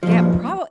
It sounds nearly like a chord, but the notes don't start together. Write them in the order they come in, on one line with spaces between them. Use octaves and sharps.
F3 G2 A#2